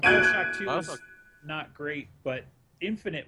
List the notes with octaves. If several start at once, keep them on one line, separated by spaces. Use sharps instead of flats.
F#6 G#6 D7 D#7